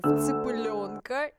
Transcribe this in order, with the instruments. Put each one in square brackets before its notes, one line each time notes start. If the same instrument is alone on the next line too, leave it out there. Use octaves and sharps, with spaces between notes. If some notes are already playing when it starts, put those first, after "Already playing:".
[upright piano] D2 D3 A3 E6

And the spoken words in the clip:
в цыпленка